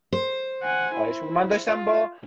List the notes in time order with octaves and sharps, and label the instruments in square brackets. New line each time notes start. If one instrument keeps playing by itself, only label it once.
[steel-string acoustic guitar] C5
[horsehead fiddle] F#5 G#5
E4
F4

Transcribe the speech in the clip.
خواهش من داشتم با